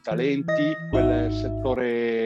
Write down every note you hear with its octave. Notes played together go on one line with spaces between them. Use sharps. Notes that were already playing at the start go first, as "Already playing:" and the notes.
E3
E3 D#5 A#6
G#1 G#2 D#4 E4 F#4 E5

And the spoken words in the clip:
talenti, quel settore